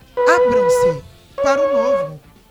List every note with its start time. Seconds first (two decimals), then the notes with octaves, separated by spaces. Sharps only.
0.17 B4
1.38 C#5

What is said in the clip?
abram-se para o novo.